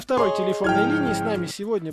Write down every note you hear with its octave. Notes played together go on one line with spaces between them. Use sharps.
G#4 C#5 D#5 C6
G#2 C#3 F3 E4 G5 F6 G#6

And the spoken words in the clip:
второй телефонной линии с нами сегодня